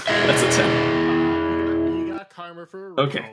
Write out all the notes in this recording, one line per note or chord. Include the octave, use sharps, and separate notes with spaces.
E4 G#4 D#5 E5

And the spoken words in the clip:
that's a ten. Uh you got you got karma for a Okay, reroll.